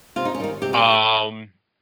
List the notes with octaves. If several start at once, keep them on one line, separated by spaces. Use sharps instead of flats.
C3 F4
D#4
C#4
D#3 G3 D#4
C3 G4
F4